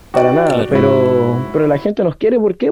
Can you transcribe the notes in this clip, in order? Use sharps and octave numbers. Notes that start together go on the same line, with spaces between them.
D#4 F#4 G4 D5
G#2 E4 F#4